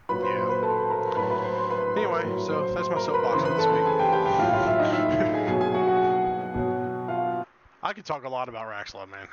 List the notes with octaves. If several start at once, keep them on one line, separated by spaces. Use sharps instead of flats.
A#2 F#3 B4 B5
C5 C6
C5 C6
B4 B5
A4 A5
A#4 A#5
A#5
A2 F#3 B4 B5
B4 B5
C5 C6
C5 C6
B4 B5
A#4 A#5
A2 F#3
C5 C6
C5 C6
A#4 A#5
B4 B5
C#3 E3 C5 C6
B4 B5
A4 A5
G#4 G#5
G4 G5
G4 G5
G4 G5
A2 F#3 F4 F5
F4 F5
E4 E5
D#4 D#5
E4 E5
G#4 G#5
B2 F#3 G#4 G#5
G#4 G#5
F#4 F#5
F#4 F#5
B2 F#3
F4 F5